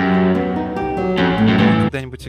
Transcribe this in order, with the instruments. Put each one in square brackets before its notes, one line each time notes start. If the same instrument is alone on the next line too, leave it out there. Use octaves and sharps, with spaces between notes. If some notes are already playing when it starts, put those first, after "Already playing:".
Already playing: [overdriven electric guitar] F#2 [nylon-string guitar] G4
[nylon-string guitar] F#3
B3
D#4
G4
F#3
[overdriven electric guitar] F2 [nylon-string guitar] C#4
[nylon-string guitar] A2
[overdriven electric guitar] F#2
[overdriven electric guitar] G2 [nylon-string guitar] E3